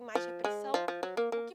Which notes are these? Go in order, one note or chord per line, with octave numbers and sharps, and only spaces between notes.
F3
G#3
F3
F3
F#3
A#3
A#3